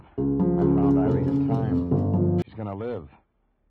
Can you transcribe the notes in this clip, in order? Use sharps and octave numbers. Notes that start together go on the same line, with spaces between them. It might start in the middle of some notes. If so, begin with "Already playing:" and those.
C#2
F3
C#2
C#3
F1
C#3
F1
F2
G1
F3